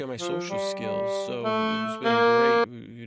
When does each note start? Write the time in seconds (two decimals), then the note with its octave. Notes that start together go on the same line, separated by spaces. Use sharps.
0.19 F3
0.50 G3
0.82 G3
1.43 A3
2.05 A#3